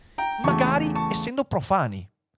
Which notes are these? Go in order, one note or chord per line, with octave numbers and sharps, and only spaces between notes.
G5 A#5
E2 C#3 E3 A3 A5 C#6
A5 C#6